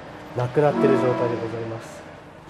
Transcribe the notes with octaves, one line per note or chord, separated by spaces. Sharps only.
F#3 A#3 E4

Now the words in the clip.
う なくなっている状態でございます、